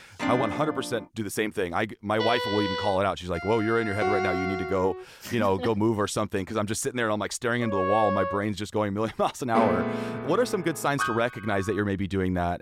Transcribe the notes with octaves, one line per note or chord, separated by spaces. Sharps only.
F3 A#3 C4 D4
B4
F5
F#4
C#5
A#2 G#3 A3 B3 C4
C#6 D#6 F#6 G6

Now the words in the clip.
I 100% do the same thing. I my wife will even call it out. She's like, "Whoa, you're in your head right now. You need to go, you know, go move or something." Because I'm just sitting there and I'm like staring into the wall. My brain's just going a million miles an hour. What are some good signs to recognize that you're maybe doing that?